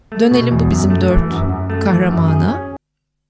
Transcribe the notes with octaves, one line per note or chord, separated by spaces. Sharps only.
A3
B2
E2
F#2
A3
E3
F#2
F#2
A3
E3
F#2
G#4
C#4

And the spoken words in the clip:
dönelim bu bizim dört kahramana.